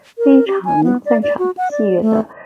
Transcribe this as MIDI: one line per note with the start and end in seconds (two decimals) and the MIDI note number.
0.18 0.45 70
0.47 0.59 67
0.65 0.83 80
0.84 0.97 59
1.06 1.17 74
1.22 1.33 74
1.39 1.51 66
1.57 1.69 78
1.71 1.98 74
2.01 2.19 57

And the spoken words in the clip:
非常赞赏器乐的